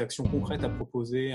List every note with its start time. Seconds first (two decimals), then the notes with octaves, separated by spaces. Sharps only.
0.25 G2 F#3
0.58 A1 E2 G2 D4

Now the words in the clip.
actions concrètes à proposer